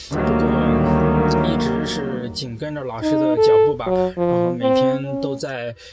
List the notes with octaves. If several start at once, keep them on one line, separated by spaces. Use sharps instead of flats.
D2 D#3 F#3 G3 A#3
D#4
A4
F#3
F3
C4
C#4